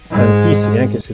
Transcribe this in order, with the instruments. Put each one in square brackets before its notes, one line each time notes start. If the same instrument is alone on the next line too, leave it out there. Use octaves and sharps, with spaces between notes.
[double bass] G#2 G#3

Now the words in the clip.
tantissimi, anche se